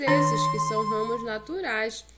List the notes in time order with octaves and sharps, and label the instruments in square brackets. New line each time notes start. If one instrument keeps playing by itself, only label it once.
[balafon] D#3 D4 C#5 [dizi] C6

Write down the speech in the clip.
esses que são ramos naturais